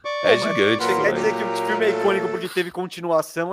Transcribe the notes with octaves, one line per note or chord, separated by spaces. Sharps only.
D5 C#6 D6
A#2 F#3 A#3 A#4 B4 F#5 C6
G4 A#5
A3 A4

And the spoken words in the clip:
É Pô, gigante, Você quer dizer que o filme é icônico porque teve continuação?